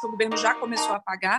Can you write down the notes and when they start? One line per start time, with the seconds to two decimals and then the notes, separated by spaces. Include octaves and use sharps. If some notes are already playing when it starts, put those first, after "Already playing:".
Already playing: A#5
0.31 A#3 D#4 F#4
0.76 A#3 D#4 F#4 A5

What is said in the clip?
que o governo já começou a pagar.